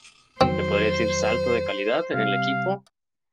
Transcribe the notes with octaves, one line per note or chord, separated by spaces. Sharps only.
F2 D#3 F#3 C4 C5
C3 G3 F5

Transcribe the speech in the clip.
se podría decir, salto de calidad en el equipo,